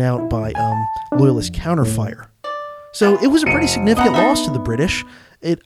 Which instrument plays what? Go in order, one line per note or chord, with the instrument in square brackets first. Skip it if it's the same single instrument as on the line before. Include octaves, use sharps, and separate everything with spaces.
[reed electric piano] E4
D2
G#5
A5
D4
F2
A2
[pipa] D5
E3 B3 F4
[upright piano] F1 C#7 D#7
[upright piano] B3 [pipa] D#5 F#5 A#5
[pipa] D4 D#4 E5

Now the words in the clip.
out by um, loyalist counterfire. So it was a pretty significant loss to the British. It,